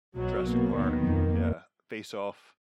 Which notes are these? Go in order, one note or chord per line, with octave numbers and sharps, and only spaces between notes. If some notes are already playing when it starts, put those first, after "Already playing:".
B1 B2 F#3
B1 B2 A#3
D#2 D#3 F#3 B3
F2 F3 A#3